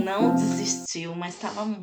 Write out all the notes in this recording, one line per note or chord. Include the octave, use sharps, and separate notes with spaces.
C3 F3 C4 F4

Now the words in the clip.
Não desistiu, mas tava.